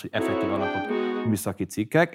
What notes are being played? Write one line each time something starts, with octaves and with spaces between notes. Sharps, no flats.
C4 D#4 E4 F#4 A4 C#5
D4 G#4 G5
G#3 B3 D#4 F#4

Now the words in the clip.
hogy effektív vannak ott műszaki cikkek.